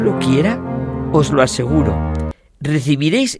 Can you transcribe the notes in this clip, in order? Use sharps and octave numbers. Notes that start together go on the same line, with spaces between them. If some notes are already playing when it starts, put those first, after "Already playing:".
Already playing: F2 C3
F3
D2 C3 A#3
G#3
D#2 A#3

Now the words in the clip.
lo quiera, os lo aseguro, recibiréis